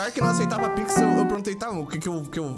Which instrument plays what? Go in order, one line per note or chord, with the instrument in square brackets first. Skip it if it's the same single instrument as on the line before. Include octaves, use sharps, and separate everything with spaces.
[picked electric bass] C#3 F3 A#3 [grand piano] F4
[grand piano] G4
G4
[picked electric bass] F3 G#3 B3 D4 [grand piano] F#4